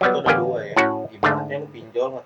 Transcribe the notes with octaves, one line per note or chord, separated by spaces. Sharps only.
F#3 G3 B3
A1 D3 B3 G4 F5 G#5
A2 C#4 F#4 F#5
G#2 D3 A3